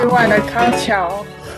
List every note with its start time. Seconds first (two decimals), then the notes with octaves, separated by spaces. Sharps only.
0.18 D2 D3 E3 A3
0.37 C#3 C#4
0.59 C2 B2 F#3 F4 D#7 F7
0.72 C#4 F#4 A4 D#7